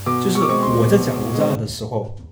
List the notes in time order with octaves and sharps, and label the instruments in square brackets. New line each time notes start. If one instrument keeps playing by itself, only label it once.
[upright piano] B2 D6
C#6
D6
G#3 C4 C#6
C6
B2
G#3 C4